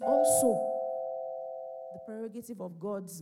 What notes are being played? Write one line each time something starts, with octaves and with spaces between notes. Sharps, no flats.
C5 E5 F#5 G5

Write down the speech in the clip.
also the prerogative of God's